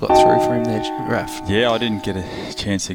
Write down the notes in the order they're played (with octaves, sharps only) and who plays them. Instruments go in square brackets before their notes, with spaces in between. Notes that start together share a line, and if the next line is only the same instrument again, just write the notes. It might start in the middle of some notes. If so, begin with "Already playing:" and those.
[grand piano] D#4 F#4 G5 A5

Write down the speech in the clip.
got through for him there, Raf. Yeah, I didn't get a chance to